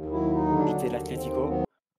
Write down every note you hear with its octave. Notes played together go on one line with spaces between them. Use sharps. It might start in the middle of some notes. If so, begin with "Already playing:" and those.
Already playing: D#2
F#3 E4
D#4
D3
D4
D#2
D#2 C4
F#3 B3